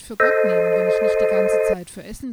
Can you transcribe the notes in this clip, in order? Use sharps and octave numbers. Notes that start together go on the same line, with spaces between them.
A4 C5 D#5